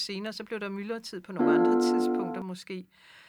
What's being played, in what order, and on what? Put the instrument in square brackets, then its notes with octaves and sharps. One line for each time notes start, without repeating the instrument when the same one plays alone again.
[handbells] B3 D4 F4 A4 F5